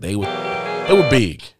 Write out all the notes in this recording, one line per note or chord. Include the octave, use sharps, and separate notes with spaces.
E2 B2 F#3 A#3 G4
G4
G#4
D5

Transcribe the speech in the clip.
They were they were big.